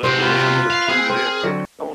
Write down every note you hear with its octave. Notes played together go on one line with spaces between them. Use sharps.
C3 F#4 C5
F4 B4
F5
C4 G#4 B4 F5
C4 A#4
D3 F#3